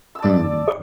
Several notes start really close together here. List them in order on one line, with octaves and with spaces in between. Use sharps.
E6 A5 D5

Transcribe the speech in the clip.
Mm.